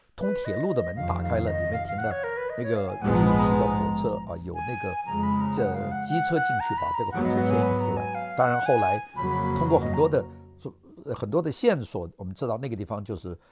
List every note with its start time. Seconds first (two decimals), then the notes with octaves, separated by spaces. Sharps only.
0.20 B4
0.45 D#5
0.96 F1 F2 D#3 F5
1.22 F5
1.47 D#5
1.73 F5
1.88 F5
1.98 F#5
2.11 C#5
2.24 A#4
2.37 B4
2.50 D#5
2.63 C#5
2.76 F5
2.89 G#5
3.01 A#1 G#2 F3 G#3 B3 F#5
3.14 A#5
3.27 B5
3.39 A#5
4.55 G#5
5.06 F2 C#3 G#3 A#5
5.23 B5
5.41 A#5
5.58 F#5
5.74 F5
5.92 F#5
6.09 F#5
6.35 F#5
6.60 A#5
6.78 B5
6.94 A#5
7.11 G#2 F#3 B3 F#5
7.25 D#5
7.38 F#5
7.50 G#5
7.62 B5
7.80 A#5
7.97 G#5
8.15 F5
8.40 F#5
8.66 G#5
9.16 F2 C#3 F#3 A#3 B5
9.29 B5
9.43 B5
9.55 B5
9.68 A#5
9.81 D#5
9.94 A#5